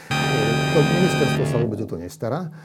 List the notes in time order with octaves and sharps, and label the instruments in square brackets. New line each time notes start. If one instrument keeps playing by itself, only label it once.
[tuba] F1 [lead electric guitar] D2 [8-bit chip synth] G5 D#6